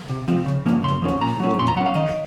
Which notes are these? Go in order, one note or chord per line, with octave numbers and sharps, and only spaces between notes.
C3
F3 C4
C#3
F3 A#3 C#4
C#3 C6
F3 A#3 C#4
A#2 A#5
F#3 C#4
A#2 C6
A#5
F#3 C#4 F#5
F5
D#3 D#5